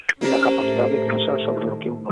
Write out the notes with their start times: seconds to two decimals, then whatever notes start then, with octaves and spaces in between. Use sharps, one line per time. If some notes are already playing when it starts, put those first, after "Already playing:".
0.21 A#3 C#4 D4 G4 A#4 C5
0.58 A2 A3
1.06 A2 D#3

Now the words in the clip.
y la capacidad de pensar sobre lo que uno